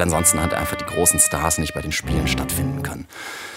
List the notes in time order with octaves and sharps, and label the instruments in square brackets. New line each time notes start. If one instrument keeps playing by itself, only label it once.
[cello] F#2 D4
D#5
[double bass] C2 F#3 [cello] D3 C4
[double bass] F2 C#3